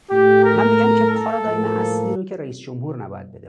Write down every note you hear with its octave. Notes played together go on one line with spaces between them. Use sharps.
A2 A3 G4
A#4
A4
A2 F3 A#3